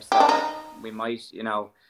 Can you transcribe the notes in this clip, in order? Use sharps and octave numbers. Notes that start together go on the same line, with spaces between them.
G4
D4
D#4